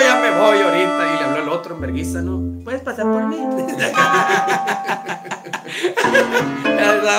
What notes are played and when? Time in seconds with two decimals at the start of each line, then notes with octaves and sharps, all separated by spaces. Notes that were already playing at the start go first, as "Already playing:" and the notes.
0.01 D4 E5
1.79 F2
3.01 A3
3.37 C4
3.94 C#5 G5 D#6
6.04 C#2 A#3 F#4 B5
6.40 C#3
6.64 A3 D4 C5 G#6 D#7 F#7
6.85 E5 D#6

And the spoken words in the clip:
ya me voy ahorita. Y le habló el otro en verguiza, ¿no? ¿Puedes pasar por mí? Estaba